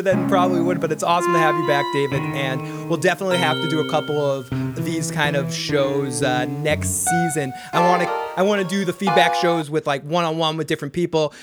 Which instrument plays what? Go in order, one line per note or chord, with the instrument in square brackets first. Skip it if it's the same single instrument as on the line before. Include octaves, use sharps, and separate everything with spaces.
[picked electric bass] C3 G#3 A#3 C#4
[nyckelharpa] F4
B5
[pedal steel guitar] D3 D#3
[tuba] C3 [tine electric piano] A#4 C#7 [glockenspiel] F6 G7
[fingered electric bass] C3
E3
E3
D3
D3
F#2
[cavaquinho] F#5
F4 G4 A4 D5
A#4 D#5
C#5
F4 B4 G#5 D6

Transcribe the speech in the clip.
than probably would. But it's awesome to have you back, David. And we'll definitely have to do a couple of these kind of shows uh, next season. I want to I want to do the feedback shows with like one on one with different people.